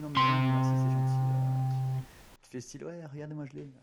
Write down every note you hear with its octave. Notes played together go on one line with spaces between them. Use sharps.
C3 C6